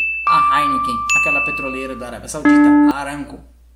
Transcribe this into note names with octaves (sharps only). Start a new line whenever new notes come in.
D6
D4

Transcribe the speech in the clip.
a Heineken, aquela petroleira da Arábia Saudita, a Aramco,